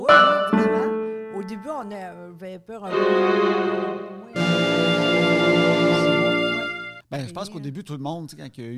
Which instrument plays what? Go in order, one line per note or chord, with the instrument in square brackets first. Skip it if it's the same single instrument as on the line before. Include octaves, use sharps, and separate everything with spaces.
[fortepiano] D5 E6 F#6
A3
[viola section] G3 G#3 F4 F#4 C5 D#5
[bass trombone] A#1 [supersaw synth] E3 F3 [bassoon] D4 [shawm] F5